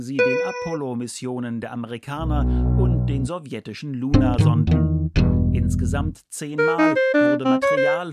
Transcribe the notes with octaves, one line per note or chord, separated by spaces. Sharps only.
B4
B1
D#1 G#2 C4 D4
G#2 D3 D#3
E2 D#3
E1 E2 G2 B2
A#4
D#4
C5
D4
C4
C#5
C5